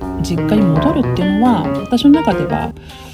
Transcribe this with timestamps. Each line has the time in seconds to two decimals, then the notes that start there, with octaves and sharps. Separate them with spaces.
0.01 F#2
0.38 D#3
0.57 C#3
0.76 D2
1.03 B2
1.21 D4
1.45 G2
1.64 C#3
1.79 D#5
2.14 A#4
2.32 F3
2.50 A#3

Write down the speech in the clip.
実家に戻るっていうのは私の中では、